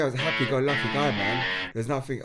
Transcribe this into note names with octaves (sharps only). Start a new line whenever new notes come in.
A2
A2
G#2
F2
F#2